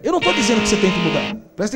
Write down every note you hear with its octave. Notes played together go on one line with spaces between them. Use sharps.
G#3 A#4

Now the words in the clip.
Eu não estou dizendo que você tem que mudar. Presta